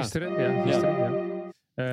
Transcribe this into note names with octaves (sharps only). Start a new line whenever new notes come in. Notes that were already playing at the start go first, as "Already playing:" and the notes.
F#3 G3 F4 G4 D#5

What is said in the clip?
Gisteren, ja, gisteren, ja. ja.